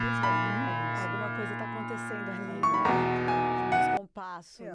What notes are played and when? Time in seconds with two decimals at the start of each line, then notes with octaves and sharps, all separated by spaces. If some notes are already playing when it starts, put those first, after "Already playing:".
Already playing: A#2 B5
0.23 B5
2.63 C#6
2.74 B5
2.85 E2 B2 A#5
3.28 G#5
3.72 F#5